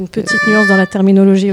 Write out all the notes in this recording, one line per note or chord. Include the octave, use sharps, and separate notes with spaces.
D5